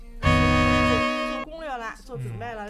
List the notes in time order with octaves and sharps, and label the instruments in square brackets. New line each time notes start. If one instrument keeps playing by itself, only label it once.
[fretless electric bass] A1 F2 D#3 [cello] B3 D#4 [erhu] C#5 [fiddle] D#5